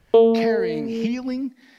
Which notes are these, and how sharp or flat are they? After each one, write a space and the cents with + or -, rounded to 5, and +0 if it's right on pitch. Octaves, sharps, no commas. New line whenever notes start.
A#3 -40